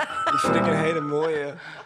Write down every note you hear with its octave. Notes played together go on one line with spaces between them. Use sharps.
E6
D#6
C2 A#2 G3 C4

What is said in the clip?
die vind ik een hele mooie...